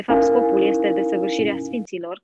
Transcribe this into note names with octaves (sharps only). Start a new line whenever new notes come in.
C#4 D#4 E4 A#4 F5 G#5